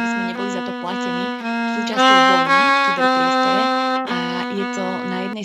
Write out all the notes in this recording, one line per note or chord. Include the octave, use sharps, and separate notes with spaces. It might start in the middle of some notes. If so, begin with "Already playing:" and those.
Already playing: A#3
B3
B3
A#3
C4
C#4
C4
B3
B3